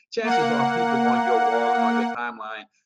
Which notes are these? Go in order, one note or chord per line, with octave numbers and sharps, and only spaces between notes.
A#3 F#5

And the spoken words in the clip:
Chances are people on your wall and on your timeline,